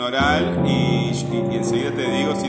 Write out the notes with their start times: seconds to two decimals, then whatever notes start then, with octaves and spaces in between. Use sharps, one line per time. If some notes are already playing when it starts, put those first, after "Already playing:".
0.20 F2
0.56 C#3 E3 G3 A#3
0.94 A#2
1.30 G3 C#4 F4
1.66 A#2
2.04 G3 C#4 E4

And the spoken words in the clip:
oral y, y enseguida te digo si